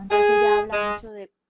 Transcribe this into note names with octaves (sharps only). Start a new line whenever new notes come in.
G#4
G#3